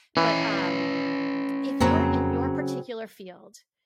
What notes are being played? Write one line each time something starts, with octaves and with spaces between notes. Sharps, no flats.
E3 C#4 B4
F2 C#3 F#3 A#3 C4 A#5